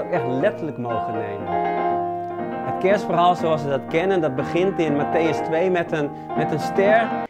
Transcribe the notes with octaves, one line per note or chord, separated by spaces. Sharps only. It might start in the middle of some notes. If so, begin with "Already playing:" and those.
Already playing: F2 F3 D#4 G#4
F4 A#4
C2 A#2 F3 A#4 D#5
C2 C3 F3 C5 F5
A#4 D#5
F2 F3
F4
D#4 G#4
D#4 G#4
C4 F4
G#2 F3
F4
F2 C3 F3 A#3 D#4
C4
C4 F4
C4
C2 C3 D#3 A#3
C4
C4
G#2 F3 A#3 D#4
D#2 D#3
D#2 D#3 C4
C4
G#2 D#3 A#3 D#4
C4 F4
D#4 G#4
F4 A#4
G#2 D#3 D#4 G#4
D#2 D#3
F4
F2 C3 D#3 A#3 D#4
C4
A#3
C2 C3 F3 C4
C4
A#3 D#4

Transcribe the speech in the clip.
ook echt letterlijk mogen nemen. Het kerstverhaal zoals we dat kennen, dat begint in Matthäus 2 met een, met een ster